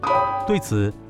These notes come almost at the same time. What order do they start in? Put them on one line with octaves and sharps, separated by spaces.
D#6 B5 C#5 G5